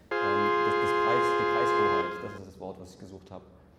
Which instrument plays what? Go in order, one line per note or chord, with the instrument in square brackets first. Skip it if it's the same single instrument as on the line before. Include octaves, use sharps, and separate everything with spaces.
[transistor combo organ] F4 G#4 C5